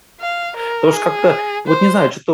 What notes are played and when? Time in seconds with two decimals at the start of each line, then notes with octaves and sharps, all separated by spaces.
0.20 F5
0.57 A#4
0.93 G#4
1.67 C5